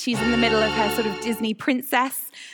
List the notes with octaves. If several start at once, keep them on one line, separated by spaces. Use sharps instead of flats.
D2 F#4 A4 F6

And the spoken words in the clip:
She's in the middle of her sort of Disney princess